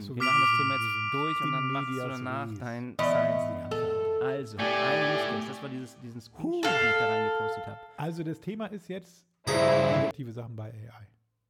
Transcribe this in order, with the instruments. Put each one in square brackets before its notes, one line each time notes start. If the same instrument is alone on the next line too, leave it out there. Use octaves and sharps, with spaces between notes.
[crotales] D6 F6 B6 D7 F7
[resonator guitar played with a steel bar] E2 [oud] D#5
[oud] A4
[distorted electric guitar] A2 A3 [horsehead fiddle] G4 [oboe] D5 [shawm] G#5
[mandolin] A4 F5
[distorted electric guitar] G2 C#3 [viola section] E4 [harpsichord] G#4 A#5 [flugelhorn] C5